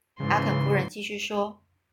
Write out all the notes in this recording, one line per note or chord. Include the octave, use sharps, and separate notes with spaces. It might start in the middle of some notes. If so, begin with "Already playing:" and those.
G#2 C#3 E3 C6